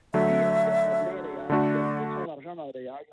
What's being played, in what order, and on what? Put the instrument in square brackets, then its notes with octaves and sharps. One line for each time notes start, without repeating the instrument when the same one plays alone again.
[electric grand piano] D3 F#3 A3 [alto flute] E5
[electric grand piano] D3 A3 D4 F#4 [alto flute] D5